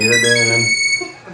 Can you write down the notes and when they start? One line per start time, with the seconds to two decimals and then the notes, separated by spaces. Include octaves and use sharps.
0.01 D#7
0.12 B6
0.24 G#6
0.35 C#7